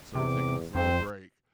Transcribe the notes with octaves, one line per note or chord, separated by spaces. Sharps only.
E2 C3 D6
F2 C4 C5